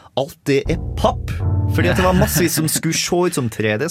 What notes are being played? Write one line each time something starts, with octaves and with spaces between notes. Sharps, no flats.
E1 A#1
F#2 A2 D3
F1 D2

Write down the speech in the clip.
alt det er papp! Fordi at det var massevis som skulle se ut som 3D.